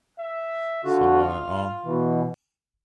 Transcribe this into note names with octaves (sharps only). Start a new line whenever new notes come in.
E5
D3 F4 F#4
F6
B2 E3